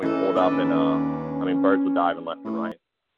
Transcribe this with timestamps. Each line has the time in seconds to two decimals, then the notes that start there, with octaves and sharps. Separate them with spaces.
0.02 E3 C#4 D#4 A4
0.36 D#2 D4 B4 D5
2.44 A2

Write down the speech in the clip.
we pulled up, and uh, I mean birds were diving left and right.